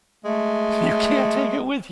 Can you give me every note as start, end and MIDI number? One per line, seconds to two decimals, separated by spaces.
0.25 1.64 56
0.25 1.64 57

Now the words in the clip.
You can't take it with